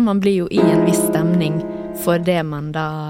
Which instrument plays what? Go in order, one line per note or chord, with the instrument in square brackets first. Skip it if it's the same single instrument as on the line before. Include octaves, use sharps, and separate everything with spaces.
[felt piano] F3 G#3 D#4 E4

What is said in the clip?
Man blir jo i en viss stemning for det man da